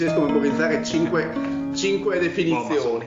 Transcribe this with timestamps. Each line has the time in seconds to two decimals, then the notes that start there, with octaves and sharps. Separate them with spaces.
0.08 E3 D#5
0.29 A#3
0.50 A#3
0.72 A#3
0.93 E3
1.15 E3
1.36 C#4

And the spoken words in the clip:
riesco a memorizzare cinque, cinque definizioni.